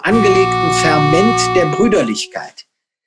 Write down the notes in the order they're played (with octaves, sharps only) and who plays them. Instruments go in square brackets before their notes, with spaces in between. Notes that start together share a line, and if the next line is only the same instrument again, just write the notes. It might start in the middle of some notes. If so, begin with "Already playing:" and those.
[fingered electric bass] A#1 [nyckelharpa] F#4 [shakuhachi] D6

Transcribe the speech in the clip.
angelegten Ferment der Brüderlichkeit.